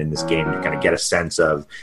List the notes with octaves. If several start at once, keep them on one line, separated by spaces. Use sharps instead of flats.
E2 E3 C#4
A#4
F#2 F#3
C#4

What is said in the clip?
in this game to kind of get a sense of